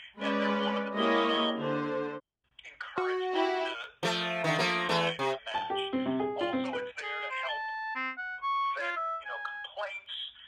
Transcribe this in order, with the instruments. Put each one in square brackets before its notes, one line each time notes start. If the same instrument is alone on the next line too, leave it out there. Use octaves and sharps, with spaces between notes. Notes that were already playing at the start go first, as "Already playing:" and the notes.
[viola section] G#3 C#4 B4 D5
G#3 A#3 E4 G4 C#5 D#5
D3 C5
[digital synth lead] F#4
[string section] E4 G4
[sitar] F3 A3
D3 D#3
F3 A3 A#3
E2 A3
C3
[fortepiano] A5
G4
C4
C3
G#4
F4
C4
B4
[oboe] G#4
C5
A5
C4
F#5
C#6
F4
E5
G#5